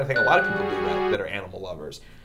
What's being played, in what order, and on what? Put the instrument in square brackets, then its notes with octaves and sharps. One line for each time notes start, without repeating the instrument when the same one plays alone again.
[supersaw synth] G3 F#4 G#4 [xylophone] D5 F#6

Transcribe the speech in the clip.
I think a lot of people do that that are animal lovers.